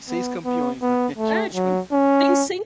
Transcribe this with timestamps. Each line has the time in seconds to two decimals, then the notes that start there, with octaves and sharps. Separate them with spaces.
0.09 B3
0.45 B3
0.82 B3
1.18 A3
1.54 F#3
1.92 C#4